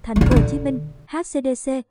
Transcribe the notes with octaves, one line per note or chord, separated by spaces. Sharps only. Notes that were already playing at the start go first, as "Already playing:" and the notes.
A3
D3
C4
D4
D3